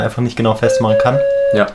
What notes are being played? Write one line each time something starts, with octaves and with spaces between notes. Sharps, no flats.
C5
C#5
C#5